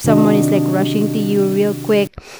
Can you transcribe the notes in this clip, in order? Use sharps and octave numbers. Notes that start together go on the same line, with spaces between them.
C3 D#3 D4 F#4 D#5